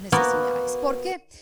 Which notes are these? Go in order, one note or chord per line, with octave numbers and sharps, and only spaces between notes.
A#3 B3 F#4 A#4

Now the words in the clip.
necesidades. ¿Por qué?